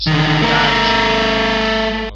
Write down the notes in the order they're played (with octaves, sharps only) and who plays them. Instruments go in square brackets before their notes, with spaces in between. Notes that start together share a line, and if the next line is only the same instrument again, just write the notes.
[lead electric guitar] D3 D#3
A3 A#4